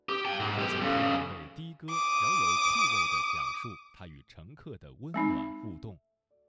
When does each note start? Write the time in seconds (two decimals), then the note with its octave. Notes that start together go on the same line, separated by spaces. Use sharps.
0.09 G4
0.25 G5 A5
0.40 G#2
0.59 B1 G4
0.81 F2 C#3
1.91 D6 D#6
5.14 G#3 C4 D#4